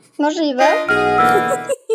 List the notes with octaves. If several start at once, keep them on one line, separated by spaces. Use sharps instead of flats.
D4 F4 D#5
B1 G#4 D#5 F#5 F6
D3 E3 A#3 E6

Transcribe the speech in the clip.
Możliwe?